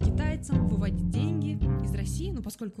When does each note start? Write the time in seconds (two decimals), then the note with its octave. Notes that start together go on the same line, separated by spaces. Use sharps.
0.01 E1 B1 F#2
0.52 E1 G2 D#3 F3
1.14 G#2 D3
1.61 B1 G2 C3